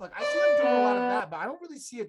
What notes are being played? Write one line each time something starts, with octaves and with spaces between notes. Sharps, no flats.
D5
B3